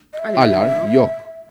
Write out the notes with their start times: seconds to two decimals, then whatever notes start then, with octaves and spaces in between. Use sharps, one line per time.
0.13 D#5
0.19 E5